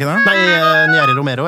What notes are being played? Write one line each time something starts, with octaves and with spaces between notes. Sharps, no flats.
C#5
E4
D#4
D#5
G#5
F#5
D#6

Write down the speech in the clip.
ikke det? Nei, eh, en gjerrig Romero.